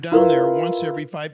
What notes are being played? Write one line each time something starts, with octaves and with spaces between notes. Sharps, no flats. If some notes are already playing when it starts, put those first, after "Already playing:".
E4 F4 A#4 B4